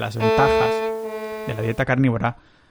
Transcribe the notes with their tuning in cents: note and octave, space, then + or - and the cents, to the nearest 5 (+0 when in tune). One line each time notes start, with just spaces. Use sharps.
A3 +15
A3 -25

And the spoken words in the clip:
las ventajas de la dieta carnívora,